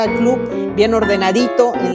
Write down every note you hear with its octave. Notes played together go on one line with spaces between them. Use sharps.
B1 A#3 G#4 A#4 B4 C#7
G3 C#4
D#1
A#2 G#3 F4 B5 F6 A6
E4 F4 G#4 C#5
B2 C4 G4 A#4 B4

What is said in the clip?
al club bien ordenadito en